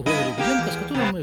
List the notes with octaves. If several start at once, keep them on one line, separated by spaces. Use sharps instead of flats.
G2 E4 D#5
A#3 G4
E2
C3 B3 C4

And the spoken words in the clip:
Вове Лебеденко, с которым мы